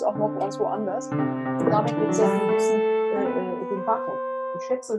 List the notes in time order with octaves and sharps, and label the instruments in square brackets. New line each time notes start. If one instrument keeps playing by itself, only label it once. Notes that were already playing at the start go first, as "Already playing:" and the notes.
Already playing: [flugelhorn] C4
[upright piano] D3
D3
C3
C3
E3
[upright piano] D3 [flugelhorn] D4
[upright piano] D3
E3
F#3
[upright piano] G3 [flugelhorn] A4
[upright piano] A3
C4
[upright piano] B3 [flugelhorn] B4
[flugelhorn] C5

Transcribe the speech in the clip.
auch noch ganz woanders. Und damit geht sehr viel Wissen äh, äh, den Bach runter. Ich schätze